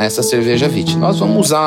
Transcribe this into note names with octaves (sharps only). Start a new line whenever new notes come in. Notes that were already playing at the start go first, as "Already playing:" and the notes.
Already playing: A3
A3
E3
E3
D#4